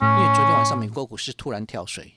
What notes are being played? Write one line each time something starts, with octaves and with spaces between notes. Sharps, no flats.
A2 C#4